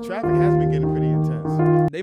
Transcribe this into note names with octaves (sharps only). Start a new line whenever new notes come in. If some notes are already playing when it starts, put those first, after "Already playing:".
Already playing: A#3
D#2 F4
D#2
D#3
A#3
D#3
F4